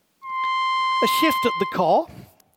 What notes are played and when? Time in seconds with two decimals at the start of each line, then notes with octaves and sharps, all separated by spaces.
0.24 C6